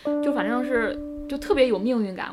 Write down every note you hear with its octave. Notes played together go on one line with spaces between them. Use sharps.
D4 D5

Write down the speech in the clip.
就反正是。就特别有命运感。